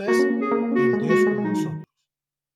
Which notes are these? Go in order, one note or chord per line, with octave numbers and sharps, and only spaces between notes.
A#3 F#4
C#4
A#3
C#4 G#4
A#3
C#4
A#3 F#4
G#3
A#3
G#3 F#4
G#3
G#3
F#3 D#4
D#3